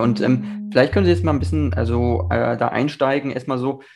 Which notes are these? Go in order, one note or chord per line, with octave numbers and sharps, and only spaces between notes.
G#3
F#2
F2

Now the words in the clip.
Und ähm, vielleicht können Sie jetzt mal ein bisschen also äh, da einsteigen, erstmal so,